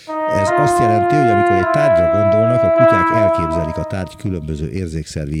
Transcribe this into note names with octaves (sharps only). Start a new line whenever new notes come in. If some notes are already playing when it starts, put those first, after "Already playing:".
D#4
F4
E4
E4
E4
D#4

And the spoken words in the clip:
Ez azt jelenti, hogy amikor egy tárgyra gondolnak, a kutyák elképzelik a tárgy különböző érzékszervi